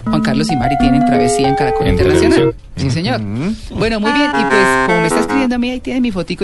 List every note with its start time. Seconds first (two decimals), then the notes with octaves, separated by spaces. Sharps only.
0.07 A3
0.49 F#5
0.64 F5
0.80 B3
1.01 F5
1.14 G#4
1.44 G5
1.61 A4
2.00 F#4
2.13 E4
2.38 A#4
4.05 D4
4.33 C#3
4.50 C3
4.88 A3
5.10 E2
5.29 G#2